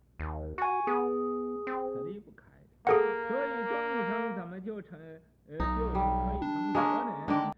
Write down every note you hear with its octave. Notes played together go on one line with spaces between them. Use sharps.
D#2
F#4 G#5 C#6
B3 G#4
C4
A#3 G#4 A4 F#5
B1 D#4
G3
D4
G#3 A#3 C#4
D3 D#3 G#3 D5